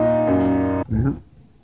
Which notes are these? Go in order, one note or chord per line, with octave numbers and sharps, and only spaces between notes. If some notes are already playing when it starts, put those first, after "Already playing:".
Already playing: A#2 D#4
F#2